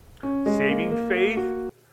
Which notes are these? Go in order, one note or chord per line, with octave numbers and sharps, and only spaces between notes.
C#4
G#3
A#3
A#3
A#3
F#4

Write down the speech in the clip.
Saving faith